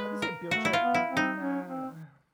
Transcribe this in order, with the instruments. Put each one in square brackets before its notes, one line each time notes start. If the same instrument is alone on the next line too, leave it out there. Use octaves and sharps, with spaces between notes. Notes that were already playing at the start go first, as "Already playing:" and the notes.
Already playing: [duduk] G#3 [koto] B4
[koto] A#4
[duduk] A3 [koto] F#4
[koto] E4
F4
[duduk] B3
[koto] E4
[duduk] C4
[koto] D#4
[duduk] C#4
C4